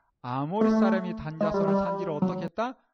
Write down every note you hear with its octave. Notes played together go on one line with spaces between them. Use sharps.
A3
G#3
G3
G3
F#3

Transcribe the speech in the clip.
아모리 사람이 단자손을 산지로 어떻게 했다?